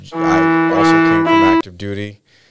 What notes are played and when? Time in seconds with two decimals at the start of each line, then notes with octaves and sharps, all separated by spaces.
0.15 E3
0.75 E3
1.26 E4